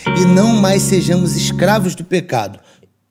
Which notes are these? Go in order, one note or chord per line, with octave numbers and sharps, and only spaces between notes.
C#2 F#3 A#4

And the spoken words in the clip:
e não mais sejamos escravos do pecado.